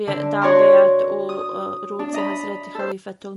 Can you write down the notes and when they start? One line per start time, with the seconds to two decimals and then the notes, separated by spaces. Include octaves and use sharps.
0.07 D3
0.42 F#4 C#5 D5 A#5 C6
1.29 D#6
1.99 D4
2.14 D#5 A#5 B5
2.75 A4 C5